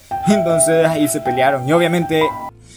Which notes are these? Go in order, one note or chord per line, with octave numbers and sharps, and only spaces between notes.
G5
E5
E5
G5
G5
B5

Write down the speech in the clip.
Entonces ahí se pelearon. Y obviamente